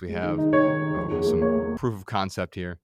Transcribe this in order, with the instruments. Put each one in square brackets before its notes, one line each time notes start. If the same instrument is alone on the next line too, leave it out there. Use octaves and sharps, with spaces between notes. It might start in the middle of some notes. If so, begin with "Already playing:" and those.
[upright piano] G#3
D#3
D#4
D#4 C#5
D#3
D#4
F3
E2
A#3
A#3 C#5
A#3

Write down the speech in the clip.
We have uh, some proof of concept here.